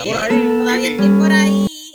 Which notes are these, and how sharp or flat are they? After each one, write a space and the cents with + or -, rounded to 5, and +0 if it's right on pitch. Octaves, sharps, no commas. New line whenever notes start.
B3 -40 A4 +0
G3 +25 C#4 +0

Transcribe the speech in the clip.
Por ahí. Todavía estoy por ahí.